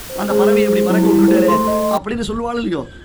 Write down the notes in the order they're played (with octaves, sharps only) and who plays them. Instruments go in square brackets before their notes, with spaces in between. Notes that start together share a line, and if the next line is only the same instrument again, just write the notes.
[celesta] C5
[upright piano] G#3 [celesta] C5
[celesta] C5
C5
[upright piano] F#3 [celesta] E4
[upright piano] G3
[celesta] E4
[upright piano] A3 [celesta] C5
[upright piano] G#3
[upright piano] A3 [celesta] C6
[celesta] D#5